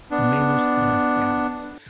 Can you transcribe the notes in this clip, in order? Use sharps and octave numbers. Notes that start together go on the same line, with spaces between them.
B3 D4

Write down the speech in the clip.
menos rastreables.